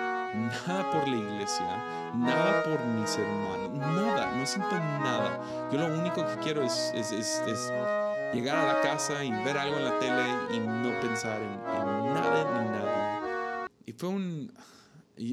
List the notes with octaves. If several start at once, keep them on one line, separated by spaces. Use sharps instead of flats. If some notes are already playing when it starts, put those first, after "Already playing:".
Already playing: A#3 F#4 F#5
B2
C#4 G#4 G#5
B2
B3
E3
D#4 A#4 A#5
E3
G#3
B2
C#4 G#4 G#5
A#5
G#5
B2 F#4 F#5
G#3 G#4 G#5
F#5
E4 E5
B2 D#4 D#5
C#4 C#5
D#4
B2 F#5
E5
D#5
E4 E5
G#3 D#4 D#5
E4 E5
B2 E4 E5
D#4 D#5
D#4
B2
G#3
C#3
C#4 D#4 D#5
C#3
F#3 F#4 F#5
G#4 G#5
D#4 A#4 A#5
G#4 G#5
B3 F#4 F#5
G#4 G#5
C#3 A#4 A#5
F#4 F#5
A#3
A#2
C#4 E4 E5
G#4
A#2 G#4
A#3 A#4
F#3 F#4
D#4 G#4
A#3 F#4